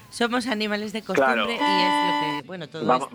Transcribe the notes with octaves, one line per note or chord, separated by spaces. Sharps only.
D4 B5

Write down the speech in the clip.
somos animales de costumbre Claro. y es lo que, bueno, todo Vamos, esto.